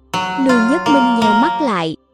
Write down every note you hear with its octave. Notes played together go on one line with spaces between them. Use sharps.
F#3
F4
A#3
A#3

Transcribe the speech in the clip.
Lưu Nhất Minh nhèo mắt lại,